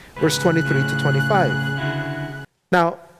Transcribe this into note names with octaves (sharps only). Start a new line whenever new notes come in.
E2 G#2 C#3 G#4 B4 F#6
A2 F3
D3 E4 F#4